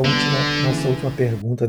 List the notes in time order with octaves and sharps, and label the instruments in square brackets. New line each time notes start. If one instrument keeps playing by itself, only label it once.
[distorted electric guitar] D3 [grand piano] G3 B3
[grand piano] C#3 E3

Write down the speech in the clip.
última, nossa última pergunta